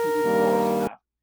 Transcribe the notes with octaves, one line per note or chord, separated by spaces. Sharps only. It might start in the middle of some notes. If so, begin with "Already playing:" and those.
Already playing: A#4
G2 D#3 G3 A#3